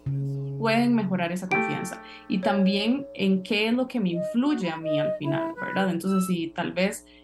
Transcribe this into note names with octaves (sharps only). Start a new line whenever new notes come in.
C#3
A3 G4 D7
C#5
D#5
F#4
B5
D#5
E4
B4
E6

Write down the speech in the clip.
pueden mejorar esa confianza y también en qué es lo que me influye a mí al final, ¿verdad? Entonces, si tal vez